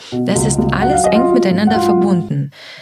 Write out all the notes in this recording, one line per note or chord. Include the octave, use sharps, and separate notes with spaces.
B2
C#2
C#2
F#3 F#5
F5
F#3 D#5
F4 F5
F#3
G#2
F#5
F#3 F4 F5
G#2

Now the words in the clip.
Das ist alles eng miteinander verbunden.